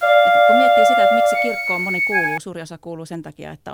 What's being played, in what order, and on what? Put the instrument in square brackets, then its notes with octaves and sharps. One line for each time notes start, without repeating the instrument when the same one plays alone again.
[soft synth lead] D5 [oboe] F5
[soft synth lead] C#7
[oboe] G#5